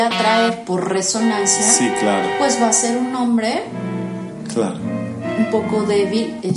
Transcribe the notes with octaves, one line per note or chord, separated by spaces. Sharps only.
F#3
G4 B4 F#5 G5 A#5
B2 F3 F#3 G#3 E4 A4
D#3 G3 A3
F#2 A#2 A3 C5 D#5
F3 B3 D#4 F4 D#5 E5
F#2 E3 G#3 A#3 F4
A#3 D#4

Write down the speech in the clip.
a traer por resonancia, sí, claro. pues va a ser un hombre claro. un poco débil en